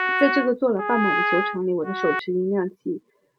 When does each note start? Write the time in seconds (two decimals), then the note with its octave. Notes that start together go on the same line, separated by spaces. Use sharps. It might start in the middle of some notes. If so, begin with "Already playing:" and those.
Already playing: F#4
0.80 G#4
1.85 F#4